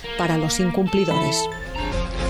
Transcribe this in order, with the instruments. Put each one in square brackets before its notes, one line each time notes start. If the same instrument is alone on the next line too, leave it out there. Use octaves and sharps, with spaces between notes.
[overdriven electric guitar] A#3
A4
[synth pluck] E3
A6
[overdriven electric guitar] D4 A#5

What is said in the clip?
para los incumplidores.